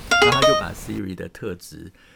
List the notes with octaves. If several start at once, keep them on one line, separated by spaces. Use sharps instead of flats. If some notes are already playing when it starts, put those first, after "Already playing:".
F5
G#4
C#5
D#5